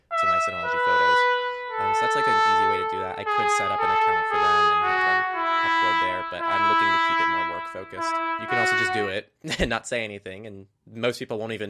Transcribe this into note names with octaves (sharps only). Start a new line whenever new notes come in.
E5
B4
A4
G#4
A4
G#4
F#4
E4
E4
E4
F#4